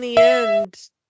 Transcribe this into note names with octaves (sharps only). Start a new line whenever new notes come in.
E5